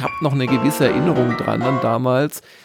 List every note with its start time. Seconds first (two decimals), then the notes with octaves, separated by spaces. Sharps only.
0.05 C#6 D7
0.47 A#3 E4 A4 C5 E6 E7
0.82 D#2 D#3 F#3 G3 B3 D4
1.15 A#3 D#4 E4 F#4
1.29 D6 E6 A#6 B6
1.61 F4 F#4 C5 E5 B5 C#6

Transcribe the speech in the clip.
habe noch eine gewisse Erinnerung dran an damals